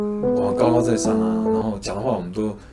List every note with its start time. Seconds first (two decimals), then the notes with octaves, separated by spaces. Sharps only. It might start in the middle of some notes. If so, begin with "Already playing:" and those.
Already playing: G#3 G#4
0.23 B3
0.64 E4
1.05 A3
1.46 A4